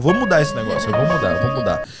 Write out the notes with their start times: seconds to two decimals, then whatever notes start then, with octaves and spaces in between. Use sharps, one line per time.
0.08 C#5
0.76 C#5
0.93 D#5
1.10 C#5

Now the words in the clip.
vou mudar esse negócio, eu vou mudar, eu vou mudar.